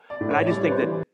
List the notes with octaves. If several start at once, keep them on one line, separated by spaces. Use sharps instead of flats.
D5
A2
C#5
D5
G3 C#5
B4
C5
E3